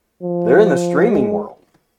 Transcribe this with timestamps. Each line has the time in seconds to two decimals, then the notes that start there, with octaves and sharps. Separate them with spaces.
0.23 F3
1.10 G#3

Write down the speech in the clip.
They're in the streaming world.